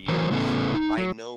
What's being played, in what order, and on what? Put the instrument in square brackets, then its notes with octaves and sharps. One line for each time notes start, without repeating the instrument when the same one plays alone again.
[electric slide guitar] E3 F#3 A#4 C5
A2 C#3 A3 B3 C#4 A4
D#4
F#3